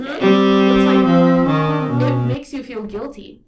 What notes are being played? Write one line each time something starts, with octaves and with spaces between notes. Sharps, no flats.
G3 C4
F3
D#3 C#4
D4
C4
B2 C#4
D4
C#4